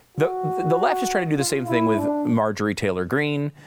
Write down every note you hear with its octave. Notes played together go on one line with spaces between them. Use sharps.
F#4
F4
E4
D4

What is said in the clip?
The, the left is trying to do the same thing with Marjorie Taylor Greene